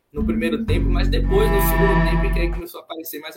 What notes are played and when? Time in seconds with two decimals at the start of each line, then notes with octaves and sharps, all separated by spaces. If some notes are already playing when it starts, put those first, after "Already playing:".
0.17 A3 A#3
0.68 F#1 D#3
1.27 E3